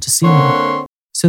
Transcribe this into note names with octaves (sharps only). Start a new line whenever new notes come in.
D3 A#3 C4 C#5 F#5 C6